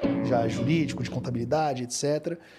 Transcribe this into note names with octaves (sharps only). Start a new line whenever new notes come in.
F1 B1 A2 C#4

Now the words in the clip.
já jurídico, de contabilidade, etc.